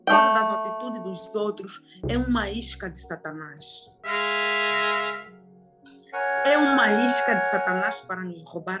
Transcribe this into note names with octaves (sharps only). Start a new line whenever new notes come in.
A3 G5
C2
G#3 E5 F5
A#4 C#5 F#5 G#5